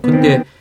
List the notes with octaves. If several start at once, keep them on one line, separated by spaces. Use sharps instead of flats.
D#3 B3 C4